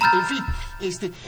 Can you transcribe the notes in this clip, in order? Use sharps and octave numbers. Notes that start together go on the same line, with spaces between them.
A#5 B5 E6 F6 G6 A6